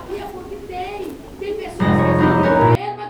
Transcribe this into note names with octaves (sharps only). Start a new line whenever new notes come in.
F1 F2 G#3 A#6
C#5
B3 C4 D#4 E4 G4
B3 C#4 A#4 C#5
A#2